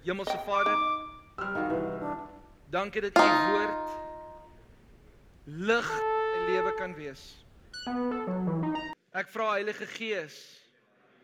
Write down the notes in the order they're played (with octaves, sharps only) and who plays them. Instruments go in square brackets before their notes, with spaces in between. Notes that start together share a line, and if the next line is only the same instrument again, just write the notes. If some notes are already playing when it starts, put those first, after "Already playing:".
[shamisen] D#5 G5
[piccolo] D6
[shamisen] D#4
[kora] G3 C4 [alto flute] G4 [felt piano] E6 F6
[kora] D#3 G#3 F#4 [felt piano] D#4 [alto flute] F5
[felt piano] C2 [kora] E3 [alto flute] B4
[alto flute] D4
[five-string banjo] D#4 F4
[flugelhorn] A4
[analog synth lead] F#6
B3
A4
F#3
E3
D#4
A#5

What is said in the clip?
Hemelse Vader, dankie dat u woord lig in my lewe kan wees. Ek vra Heilige Gees